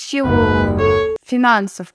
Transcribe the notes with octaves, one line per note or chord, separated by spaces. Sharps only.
F#1 D#2 G#2 B4
A4 C#5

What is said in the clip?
силу финансов